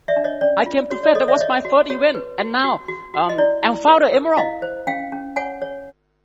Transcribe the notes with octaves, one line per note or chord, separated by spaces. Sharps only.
D5 E5
D4
C#5 D#5
C#4 D5
F4
F#4 C#5
D5
A4 C#5 D#5
D5 E5
C#5 D#5
F#4
F#4 C#5
B4
F#4
F#4
F#4
F#4
D#5
E4 D5
E4
A#4
A#4
E4 D#5 F5
C5
C#4 F5 G5
C#4
C#5 F#5 G#5
C#5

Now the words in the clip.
I came to FED. That was my third event and now, um, I'm founder emerald.